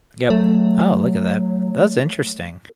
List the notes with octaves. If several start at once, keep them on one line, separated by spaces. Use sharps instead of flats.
F#3 A3